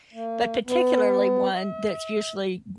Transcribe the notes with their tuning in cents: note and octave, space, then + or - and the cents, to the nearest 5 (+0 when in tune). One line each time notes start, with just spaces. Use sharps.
A#3 -40
B3 +30
E5 -45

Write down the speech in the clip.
but particularly one that's usually